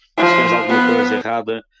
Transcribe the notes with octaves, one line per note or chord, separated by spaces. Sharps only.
F3
B3